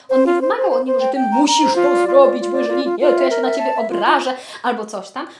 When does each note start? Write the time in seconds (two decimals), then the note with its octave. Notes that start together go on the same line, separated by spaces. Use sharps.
0.10 C5
0.25 F4
0.40 C5
0.56 C5
0.70 C5
0.86 C5
1.00 G5
1.16 G5
1.31 A#5
1.47 A#5
1.62 C5
1.77 F4
1.92 D5
2.07 F4
2.22 D5
2.39 F4
2.53 D5
2.69 F4
2.84 F4
3.00 F4
3.15 E5
3.29 A#4
3.45 E5
3.59 A5
3.75 E5
3.90 F4
4.05 F4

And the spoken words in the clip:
On nie wymagał od niego, że ty musisz to zrobić, bo jeżeli nie, to ja się na ciebie obrażę albo coś tam.